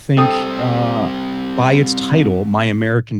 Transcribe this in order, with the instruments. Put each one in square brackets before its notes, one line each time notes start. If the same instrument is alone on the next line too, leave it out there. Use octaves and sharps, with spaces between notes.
[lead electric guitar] G3 C4 [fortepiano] A4 G5 D#6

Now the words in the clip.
think uh, by its title, My American